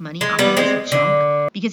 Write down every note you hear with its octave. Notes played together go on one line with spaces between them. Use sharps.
G#3
G3 B3
G#3 C4
D3